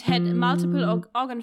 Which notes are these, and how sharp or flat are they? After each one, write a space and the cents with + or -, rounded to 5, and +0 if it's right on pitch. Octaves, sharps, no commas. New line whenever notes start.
F3 -5